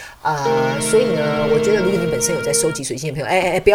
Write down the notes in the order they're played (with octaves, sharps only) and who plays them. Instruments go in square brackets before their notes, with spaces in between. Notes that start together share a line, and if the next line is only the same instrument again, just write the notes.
[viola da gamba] C3 D#3 A3 [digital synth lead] A#4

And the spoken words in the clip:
啊、呃，所以呢，我觉得如果你本身有在收集水晶的朋友，哎哎哎，不要。